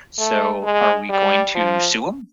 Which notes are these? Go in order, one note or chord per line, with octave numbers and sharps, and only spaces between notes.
A3
G#3
G3
F3